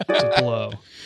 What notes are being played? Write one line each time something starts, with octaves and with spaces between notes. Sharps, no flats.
F#4 G#4 D5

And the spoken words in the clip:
to blow.